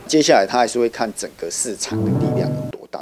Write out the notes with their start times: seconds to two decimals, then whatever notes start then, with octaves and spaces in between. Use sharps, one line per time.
1.91 A2
1.99 G2
2.07 C3
2.15 D3
2.23 B2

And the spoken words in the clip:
接下来，他还是会看整个市场的力量有多大。